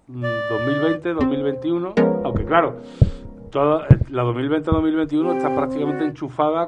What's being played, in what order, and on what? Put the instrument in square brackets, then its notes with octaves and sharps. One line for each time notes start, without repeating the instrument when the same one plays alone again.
[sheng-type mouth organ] D5
[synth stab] C4
F3 G#3 B3 C#4 A#4
[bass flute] C4 [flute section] G4 G5
[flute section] F#4 D5